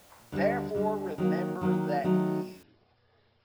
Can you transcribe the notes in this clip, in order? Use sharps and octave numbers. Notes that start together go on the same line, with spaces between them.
D2 D3 G3
D2 D3 G3
D#3 F#3 A#3
D#3 F#3 A#3
D#3 F#3 A3 D#4